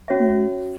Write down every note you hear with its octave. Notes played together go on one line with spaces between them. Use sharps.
C#4 F#4 C#5 E5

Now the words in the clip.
Мгм.